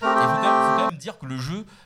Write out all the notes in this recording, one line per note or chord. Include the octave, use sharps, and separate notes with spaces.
A3 C4 G4 A#4 A#5
G4 G5
G5
A5
G4 G5